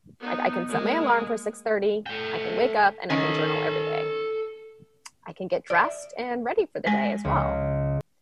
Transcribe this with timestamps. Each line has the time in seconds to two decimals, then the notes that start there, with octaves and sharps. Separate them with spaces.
0.20 B3 D#4
0.69 G#3 A#3
2.06 A3 G5
3.10 D#3 C#4 A4 G#5
5.70 D5 E5
6.87 G#3 G#5 A#6
7.24 C#2